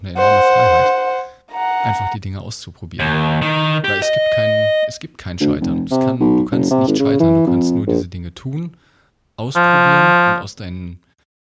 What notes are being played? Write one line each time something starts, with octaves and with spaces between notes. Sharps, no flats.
C5 F#5
F#5 A#5
D#2
D#3
G4
D#5
D2
F1
C3
B1
F#1
C3
G#1
C#3
E3
F2
A#1
F3